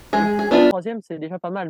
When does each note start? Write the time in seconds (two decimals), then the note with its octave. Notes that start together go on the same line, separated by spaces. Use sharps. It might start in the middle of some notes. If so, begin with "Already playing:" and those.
0.13 G#3 G#4
0.39 G#4
0.51 B3 D4 F4